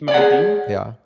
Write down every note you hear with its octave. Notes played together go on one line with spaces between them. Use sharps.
G#4 C#5 D5 F#5